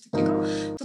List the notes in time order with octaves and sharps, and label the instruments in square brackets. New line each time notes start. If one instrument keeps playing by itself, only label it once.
[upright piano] G#1 G#2 F3 A#3 D#4